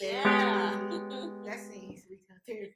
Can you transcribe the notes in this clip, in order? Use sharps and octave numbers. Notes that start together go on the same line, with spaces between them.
G#3 B3 G4 C#5